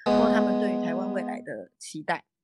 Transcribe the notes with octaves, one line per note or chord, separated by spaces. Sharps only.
G#3 B3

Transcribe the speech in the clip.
或他们对于台湾未来的期待。